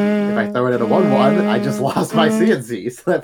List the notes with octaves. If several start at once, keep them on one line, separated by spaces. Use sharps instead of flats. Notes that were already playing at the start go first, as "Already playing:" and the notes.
Already playing: G#3
G#3
A3